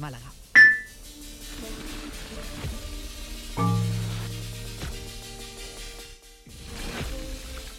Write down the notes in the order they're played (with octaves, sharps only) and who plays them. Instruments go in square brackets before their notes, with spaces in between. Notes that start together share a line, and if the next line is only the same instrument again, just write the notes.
[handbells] A6 B6
[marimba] A2 F3 C#4 A#4 G#5 D6